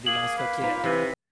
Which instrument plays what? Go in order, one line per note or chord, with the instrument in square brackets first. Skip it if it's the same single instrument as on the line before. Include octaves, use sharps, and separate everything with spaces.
[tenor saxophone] A#3 [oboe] G#4 [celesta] F#7
[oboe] B4
[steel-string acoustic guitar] D#4 F4 [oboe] B5
[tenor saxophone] C3 [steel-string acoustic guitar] E3